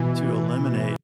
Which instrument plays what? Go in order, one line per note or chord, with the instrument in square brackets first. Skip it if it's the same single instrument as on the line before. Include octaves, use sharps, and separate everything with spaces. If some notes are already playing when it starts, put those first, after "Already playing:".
Already playing: [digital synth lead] B2 [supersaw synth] E3